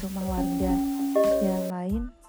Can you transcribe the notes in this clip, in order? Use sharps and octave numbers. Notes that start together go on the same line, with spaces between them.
C#5
C#4
C#4
C#4
C#4
C#4
G4 D#5
C#5
C#5